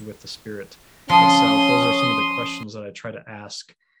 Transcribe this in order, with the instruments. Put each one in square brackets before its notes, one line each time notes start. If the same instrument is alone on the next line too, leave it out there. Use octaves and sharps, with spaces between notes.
[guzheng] F3 [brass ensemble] C#4 [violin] C6 D#6